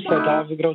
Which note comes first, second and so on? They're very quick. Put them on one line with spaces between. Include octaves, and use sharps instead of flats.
F#4 D#4 A3 D5 E4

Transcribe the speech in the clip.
seta, wygrał